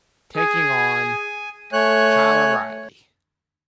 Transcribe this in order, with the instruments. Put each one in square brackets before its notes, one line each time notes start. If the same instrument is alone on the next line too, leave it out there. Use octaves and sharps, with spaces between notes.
[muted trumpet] G#4 [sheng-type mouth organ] G#5
[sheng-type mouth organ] A3 C#5 F#6 [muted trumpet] G#5